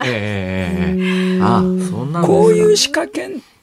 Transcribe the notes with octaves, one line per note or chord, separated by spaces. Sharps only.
F#3
F3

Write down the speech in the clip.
ええええええ。ああ、そんなこういう仕掛け、